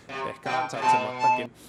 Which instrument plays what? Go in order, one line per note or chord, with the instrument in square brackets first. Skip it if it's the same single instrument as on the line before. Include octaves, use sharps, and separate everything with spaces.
[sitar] C3
[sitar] B2 [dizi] G5
[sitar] C3
[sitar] B2 [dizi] A5
[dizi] A5